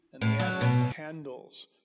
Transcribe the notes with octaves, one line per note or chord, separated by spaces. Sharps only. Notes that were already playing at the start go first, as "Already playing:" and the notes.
A2
F#3
B2